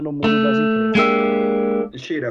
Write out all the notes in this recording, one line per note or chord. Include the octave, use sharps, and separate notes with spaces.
A3
G#3 A#3 D4 G4 E5